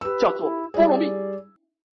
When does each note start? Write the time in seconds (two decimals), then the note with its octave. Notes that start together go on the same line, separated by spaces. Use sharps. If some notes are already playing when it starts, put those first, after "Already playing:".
0.01 G4 B4 E6
0.40 E4
0.74 G3 G#4 D5